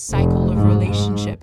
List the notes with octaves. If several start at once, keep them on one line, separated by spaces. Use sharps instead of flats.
F1
G#2
G#2